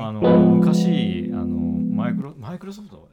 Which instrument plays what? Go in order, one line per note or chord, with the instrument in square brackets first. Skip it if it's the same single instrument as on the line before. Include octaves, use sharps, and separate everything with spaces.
[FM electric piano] F3 G#3 B3